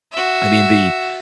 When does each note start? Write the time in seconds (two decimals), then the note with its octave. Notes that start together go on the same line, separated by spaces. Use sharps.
0.13 F#4 E5